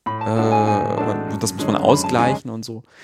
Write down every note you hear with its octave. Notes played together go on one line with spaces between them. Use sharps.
A2 B5
A5
G#3 D4 F#4 A4 A5
G#5
A2 G#5
G#3 D4 F#4 A4 A5
F#2
D3 G#3 C#4
F#2 B5
A5
D3 G#3 C#4 G#5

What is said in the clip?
äh, das muss man ausgleichen und so.